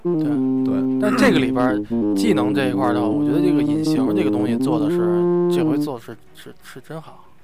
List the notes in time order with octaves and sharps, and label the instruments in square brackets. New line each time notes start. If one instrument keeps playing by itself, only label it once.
[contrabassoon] F3
D#3
D3
C3
C3
G#2
A#2
G#2
G2
G#2
G2
G2
G2
G#2
D3
D3
D#3
D#3
C3
G#2
G#2
A#2
C3
D#3
D3
F3
D#3
D3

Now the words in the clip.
对对，但这个里边技能这一块的话，我觉得这个隐形这个东西做的是这回做的是是是真好，